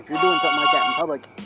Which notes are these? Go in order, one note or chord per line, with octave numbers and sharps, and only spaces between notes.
F#5 C#6 F6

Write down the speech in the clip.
If you're doing something like that in public,